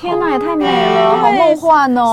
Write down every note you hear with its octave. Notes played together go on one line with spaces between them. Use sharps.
G#4
F3 G3 F#4 G4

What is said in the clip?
天哪，也太美了，好梦幻哦！